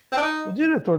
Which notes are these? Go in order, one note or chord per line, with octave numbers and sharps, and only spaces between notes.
C4
D4
D#4